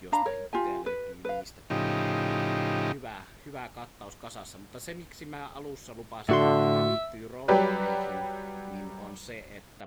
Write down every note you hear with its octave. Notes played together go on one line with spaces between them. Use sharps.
D4 F5 A#5 B5
A#4 C#5
F4 G4 G#5
B4
B4 F5
A2 C#3 F3 D#4 G4
A2 D3 F#4 E5 C6
F#3 G3 G4 B4